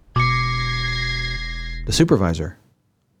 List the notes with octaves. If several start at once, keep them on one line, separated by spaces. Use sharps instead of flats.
E1 B2 D6 G#6 A#6 C7 C#7